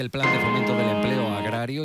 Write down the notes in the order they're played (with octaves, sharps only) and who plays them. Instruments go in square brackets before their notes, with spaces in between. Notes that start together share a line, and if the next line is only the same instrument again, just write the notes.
[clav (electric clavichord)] D3 F3 B3 [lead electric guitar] D#3 D#4 [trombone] G#3 [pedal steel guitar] C6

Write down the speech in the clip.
el Plan de Fomento del Empleo Agrario